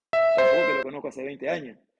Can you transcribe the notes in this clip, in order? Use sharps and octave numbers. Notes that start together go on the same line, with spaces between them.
E5
C5